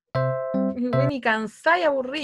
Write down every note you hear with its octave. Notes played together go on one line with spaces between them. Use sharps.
C3 C5 E5
G3 C4
C3 C5 E5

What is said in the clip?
Y, weón, y cansada y aburrida.